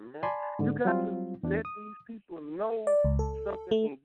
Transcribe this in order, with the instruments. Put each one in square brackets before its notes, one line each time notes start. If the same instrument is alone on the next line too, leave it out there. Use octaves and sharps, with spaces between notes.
[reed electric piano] D5 G#5 A5 B5 C6
G#2 D3
F#3 G3 C4 F4
E2 D4
D#6
[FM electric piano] D5
C#2
A4
A3